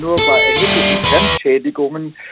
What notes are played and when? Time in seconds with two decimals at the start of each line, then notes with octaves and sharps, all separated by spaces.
0.19 A4
0.57 G3 F4
1.04 G#4 B4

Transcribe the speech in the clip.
Nur bei erheblichen Fremdschädigungen